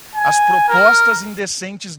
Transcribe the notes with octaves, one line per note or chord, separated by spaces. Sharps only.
G#5
A#4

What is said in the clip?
As propostas indecentes